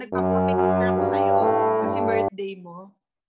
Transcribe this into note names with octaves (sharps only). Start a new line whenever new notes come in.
F#2
F#2
G2
A2
G2